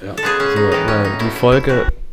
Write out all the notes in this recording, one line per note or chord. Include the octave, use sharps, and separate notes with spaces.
A4
C#3 G#3 B3 G#4
C#4
D#4
A2 E3 B3 D#4
C#4
D#4
B2 A3 E4
E4
E4
A2 E3 A3 F#4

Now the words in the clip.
Ja. So, weil die Folge